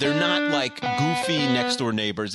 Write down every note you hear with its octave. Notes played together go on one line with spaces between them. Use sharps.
D4
B3 F#5
C5
B3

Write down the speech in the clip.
They're not like goofy next door neighbors.